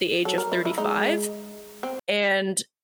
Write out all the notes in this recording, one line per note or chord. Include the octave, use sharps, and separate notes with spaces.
F#3 A4
A#4
E4
E4
G#3 D#4
C4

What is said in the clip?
the age of 35 and